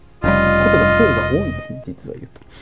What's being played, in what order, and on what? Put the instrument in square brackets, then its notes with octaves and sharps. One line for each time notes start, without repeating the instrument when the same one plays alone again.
[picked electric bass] F1 C#3 G3 [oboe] F4 [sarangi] D#5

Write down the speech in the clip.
ことの方が多いんですね、実は言うと。